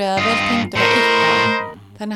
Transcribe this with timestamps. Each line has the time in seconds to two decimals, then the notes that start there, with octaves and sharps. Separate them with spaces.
0.18 G2 C4 F4 D#5
0.76 A2 A#4 C5 D#5 B5 C6